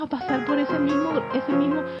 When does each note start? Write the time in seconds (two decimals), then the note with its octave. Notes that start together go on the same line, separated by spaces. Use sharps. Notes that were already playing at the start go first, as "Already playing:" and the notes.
0.21 F#4
0.28 G#1 G#4
0.48 C5
0.69 F#2 C#3 F3 C5
0.89 C#5
1.10 G#1 A#4
1.30 C5
1.50 F#2 C#3 F3 C#5
1.71 C5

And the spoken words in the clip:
a pasar por ese mismo, ese mismo